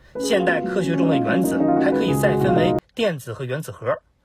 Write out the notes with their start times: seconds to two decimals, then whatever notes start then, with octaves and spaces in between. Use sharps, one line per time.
0.15 C#4 B4
0.24 G#4
0.31 A#3 F#4
0.39 F4
0.47 B3
0.64 F#3
0.80 C#4
0.93 G#3 C#4
1.03 D#4
1.11 A#3 F4
1.28 F#3 C#4
1.44 A#3 D#4
1.51 C#4
1.60 D#3 D#4
1.68 F4
1.76 C#4 F#4
1.92 G#3 B4
2.08 C#2 G#4
2.24 G#3 F#4
2.40 B1 F#4
2.48 F4
2.56 A#3 D#4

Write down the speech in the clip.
现代科学中的原子还可以再分为电子和原子核，